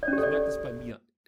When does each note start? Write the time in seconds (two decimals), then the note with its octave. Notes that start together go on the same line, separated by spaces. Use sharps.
0.03 D5
0.08 C#4
0.13 G4
0.18 A4
0.23 D5